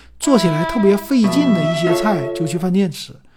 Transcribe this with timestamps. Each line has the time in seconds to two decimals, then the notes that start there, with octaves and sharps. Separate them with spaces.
0.24 E4
1.24 F2 B2 E5
1.87 F4 A4 C#5